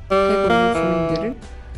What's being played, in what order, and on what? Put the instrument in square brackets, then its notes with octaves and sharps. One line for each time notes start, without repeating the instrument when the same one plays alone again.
[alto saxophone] G3
A#3
E3